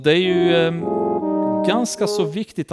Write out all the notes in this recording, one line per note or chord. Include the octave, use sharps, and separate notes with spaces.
C2 F#2 E4 F#4
F2 A2 G3 A3 F4 G#4
G3 D#4
G#3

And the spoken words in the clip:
det är ju um, ganska så viktigt